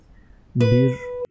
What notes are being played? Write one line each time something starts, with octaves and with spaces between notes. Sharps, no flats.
B4